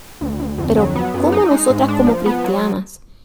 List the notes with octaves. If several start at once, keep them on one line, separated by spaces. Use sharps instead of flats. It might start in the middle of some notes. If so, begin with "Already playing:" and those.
D2
D2
F2
F#3
B3
F#2
D#4
G#3
G#2
D4
F3
B3
F#3